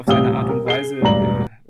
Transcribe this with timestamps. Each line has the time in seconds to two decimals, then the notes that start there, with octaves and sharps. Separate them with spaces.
0.07 D#1 A1 C3 F5 D#6 G7
0.49 A#4
0.66 G#4 C7 G7
1.01 E1 A1 G2 D5 A#5 F#7